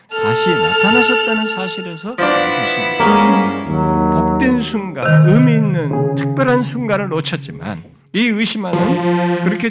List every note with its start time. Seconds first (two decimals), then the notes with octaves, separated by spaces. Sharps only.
0.12 A4 F6
2.18 F3 B3 D4 E4
3.00 G2 G3 G#3 A#3 C#4 G#4
3.65 D#2 F#3
5.03 C3 D#3
5.91 C#3 G#4
8.73 F3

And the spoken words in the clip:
다시 나타나셨다는 사실에서 알수 있습니다. 그 복된 순간, 의미 있는 특별한 순간을 놓쳤지만 이 의심하는 그렇게